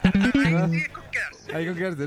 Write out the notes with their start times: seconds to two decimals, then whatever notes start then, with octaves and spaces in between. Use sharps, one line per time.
0.05 F#3
0.15 G3
0.25 B3
0.35 C#4
0.45 E3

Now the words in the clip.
O sea, ahí No. sí es con quedarse. Hay con quedarse.